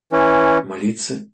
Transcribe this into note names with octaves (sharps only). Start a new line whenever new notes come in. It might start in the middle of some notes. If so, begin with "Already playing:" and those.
E3 C#4